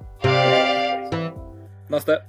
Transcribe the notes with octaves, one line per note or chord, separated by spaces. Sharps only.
C3 G4 D5 F5
E3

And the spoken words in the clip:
Okay. Okay. Neste.